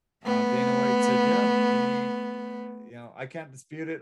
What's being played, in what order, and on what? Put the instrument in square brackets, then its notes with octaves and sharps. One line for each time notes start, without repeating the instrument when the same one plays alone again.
[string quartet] A3 B3